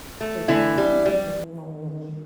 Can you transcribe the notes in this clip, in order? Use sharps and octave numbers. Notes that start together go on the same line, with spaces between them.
A3
D3 E3 E4
G3
G3